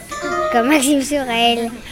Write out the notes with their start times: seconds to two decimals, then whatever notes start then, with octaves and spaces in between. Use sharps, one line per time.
0.12 D5
0.22 F4
0.32 D#5